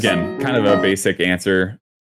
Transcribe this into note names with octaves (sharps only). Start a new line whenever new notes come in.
F#3 D#5
F#3
C#3
C#3
F#3 D#5